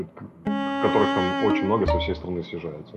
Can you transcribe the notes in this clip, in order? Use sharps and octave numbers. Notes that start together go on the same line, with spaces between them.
G#3 C#4
D#4
D#2 D5 A#5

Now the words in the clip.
которых там очень много со всей страны съезжается.